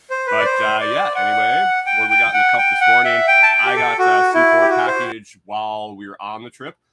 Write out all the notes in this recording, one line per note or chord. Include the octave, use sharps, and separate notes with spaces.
C5
B4
D5
C5
D5
F#5
G5
G5
F#5
G5
F#5
E5
G5
A5
G5
G4
A4
F#4
E4
G4
F#4
C5